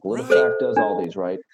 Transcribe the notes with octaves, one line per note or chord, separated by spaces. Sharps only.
A4 C5
D4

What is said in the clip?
PolitiFact right. does all these, right?